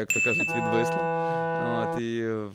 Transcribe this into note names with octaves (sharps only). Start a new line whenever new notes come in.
E7
E3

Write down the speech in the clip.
як то кажуть, відвисла. От, І